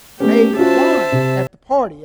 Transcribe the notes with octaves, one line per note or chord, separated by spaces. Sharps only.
A3 B3 C#4 G4
C#4 F4 F#4 C5 E5 A5
C3